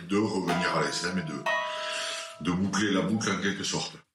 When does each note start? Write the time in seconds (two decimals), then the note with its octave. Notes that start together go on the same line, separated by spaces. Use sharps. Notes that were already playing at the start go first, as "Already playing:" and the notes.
0.48 E4 F#4 F5 D#6
1.46 D#5 E5 B5 C#6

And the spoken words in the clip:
de revenir à la SM et de, de boucler la boucle en quelque sorte.